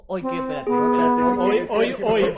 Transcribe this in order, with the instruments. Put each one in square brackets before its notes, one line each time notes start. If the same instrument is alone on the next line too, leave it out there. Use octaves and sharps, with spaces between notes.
[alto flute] C4
[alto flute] B3 [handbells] G#4